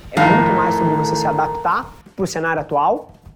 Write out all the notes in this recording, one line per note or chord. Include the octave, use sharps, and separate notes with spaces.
G#1 A2 F3 A#4 F5 A#5